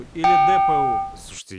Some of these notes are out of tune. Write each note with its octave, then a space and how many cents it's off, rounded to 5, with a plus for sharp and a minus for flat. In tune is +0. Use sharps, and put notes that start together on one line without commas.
G5 -5 D6 +45